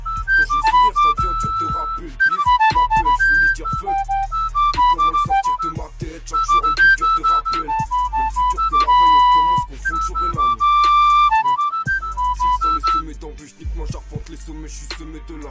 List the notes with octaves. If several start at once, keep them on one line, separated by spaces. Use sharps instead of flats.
E6
G6
D6
A5
B5
D6
E6
G6
E6
D6
B5
A5
B5
A5
B5
G6
E6
G5
G5
E6
D6
B5
D6
D6
G5
B5
E6
E6
D6
E6
G6
E6
E6
E6
A5
B5
A5
B5
E6
D6
B5
G6
E6
E6
D6
D6
A5
B5
D6
E6
G6
E6
B5
B5
E6
E6